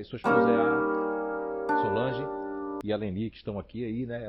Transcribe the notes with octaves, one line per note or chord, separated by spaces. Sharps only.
G3 A#3 C#4 D#4
D4